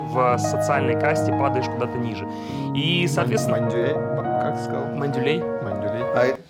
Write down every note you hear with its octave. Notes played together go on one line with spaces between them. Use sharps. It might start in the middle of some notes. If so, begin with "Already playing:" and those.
Already playing: D#3 G#5
F#5
G#2
D#5
G#2 A#4
D#5
G#2
G#5
A#3 A#5
A#3
C#3
A#3
A#2 D#5
A#4
C#5
A#2
D#5
D#5
A#2 F#5
A#3
A#3 A#4
C#5
A#3
D#5
A#3 C#5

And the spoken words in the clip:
в социальной касте падаешь куда-то ниже. И, соответственно, Ман- Мандюэль? Как ты сказал? мандюлей. Мандюлей? А